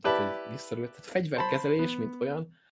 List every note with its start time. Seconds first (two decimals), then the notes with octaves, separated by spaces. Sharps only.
0.04 E4 G4 B4 D5 A5
1.37 C5 A5 B5
1.79 B3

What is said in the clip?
Tehát egy visszarúlt, tehát fegyverkezelés, mint olyan,